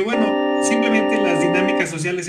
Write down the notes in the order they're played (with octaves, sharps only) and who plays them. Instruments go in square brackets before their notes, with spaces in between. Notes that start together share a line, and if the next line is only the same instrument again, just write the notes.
[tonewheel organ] C4 D4 G4 D5 A#5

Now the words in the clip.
bueno, simplemente las dinámicas sociales